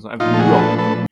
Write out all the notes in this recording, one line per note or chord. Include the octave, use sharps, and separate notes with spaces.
A#2 F3 A3 D4 D#4 F4
A4
F#4 G#4
A4 B4
A4 B4